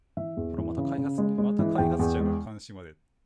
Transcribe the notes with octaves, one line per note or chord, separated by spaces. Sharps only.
E3 E5
E2
E3
C#3
C#3
G#3
G#3
E3
E2 G5
E2
G#3